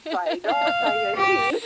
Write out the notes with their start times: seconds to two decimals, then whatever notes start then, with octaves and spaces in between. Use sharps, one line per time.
0.51 F5
1.16 G4